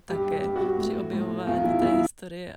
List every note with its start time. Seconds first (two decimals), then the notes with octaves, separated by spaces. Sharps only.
0.09 G2 G4
0.32 G4
0.44 G2
0.56 F#4
0.78 A2
1.13 A2
1.47 E2 F4
1.64 E4
1.81 E2 E4